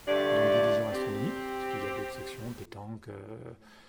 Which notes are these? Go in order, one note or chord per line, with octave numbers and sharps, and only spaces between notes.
G2 D3 A3 D5
C4 G4